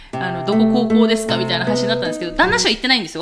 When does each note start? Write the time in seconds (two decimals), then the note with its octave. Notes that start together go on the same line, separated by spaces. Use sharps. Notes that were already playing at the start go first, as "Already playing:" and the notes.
0.13 C3
0.52 A3
0.90 A3
1.29 C3
1.67 B3
2.05 D#4
2.43 F#3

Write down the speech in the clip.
あの、どこ高校ですかみたいな話になったんですけど、旦那氏は行ってないんですよ。